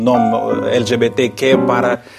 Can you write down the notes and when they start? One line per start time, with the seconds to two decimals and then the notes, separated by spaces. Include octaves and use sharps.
0.14 F5 F#5 D6
0.49 G#2 B4
1.52 B2 G3 C4 C#4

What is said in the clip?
nome LGBTQ para